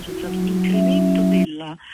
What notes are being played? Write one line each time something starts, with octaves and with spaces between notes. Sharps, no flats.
E4 F#4
F#3
F#3
F#3
C#4 E5
E4
C#4
F#3